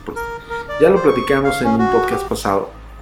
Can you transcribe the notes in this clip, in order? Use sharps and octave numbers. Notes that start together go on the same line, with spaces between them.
A#4
A#4
D5
C5
C#6
F5
C#4
F#4
G4